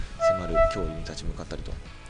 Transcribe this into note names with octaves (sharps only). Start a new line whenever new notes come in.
E5
E5